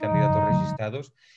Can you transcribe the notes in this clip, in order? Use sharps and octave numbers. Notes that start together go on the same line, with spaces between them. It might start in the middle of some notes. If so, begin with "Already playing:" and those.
Already playing: D#4
C#3 F3
G2
D3 F#3 A3